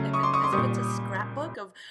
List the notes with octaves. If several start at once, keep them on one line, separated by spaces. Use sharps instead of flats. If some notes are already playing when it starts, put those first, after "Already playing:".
Already playing: C#3 F#3 A3
C#6 D#6
C6 D6
C#6 D#6
C6 D6
A#2 G3 C#6 D#6